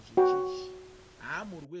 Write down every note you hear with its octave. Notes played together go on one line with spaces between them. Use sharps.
F#4 G5